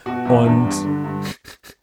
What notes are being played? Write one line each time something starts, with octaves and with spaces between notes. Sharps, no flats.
B2 F#4
E2 E4
E2 D4
G2
D3
G2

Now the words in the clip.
Und